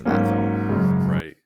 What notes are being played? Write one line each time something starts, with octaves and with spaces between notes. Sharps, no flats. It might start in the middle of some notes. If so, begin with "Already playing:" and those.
G#2 F#3 A#3 C#4
F#2 C#3 G#3